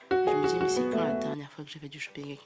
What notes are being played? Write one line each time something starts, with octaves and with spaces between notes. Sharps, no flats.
F#4
G#4
F#4
F#4
B3
A3
A3